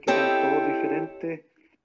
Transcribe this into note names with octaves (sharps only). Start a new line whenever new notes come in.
C4 E4 G4 A4 C#5 D#5